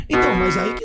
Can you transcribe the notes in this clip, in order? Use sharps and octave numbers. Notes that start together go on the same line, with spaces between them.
B2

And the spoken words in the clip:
Então, mas aí que